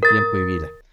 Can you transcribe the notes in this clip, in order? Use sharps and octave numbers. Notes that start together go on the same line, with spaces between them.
A#4 A6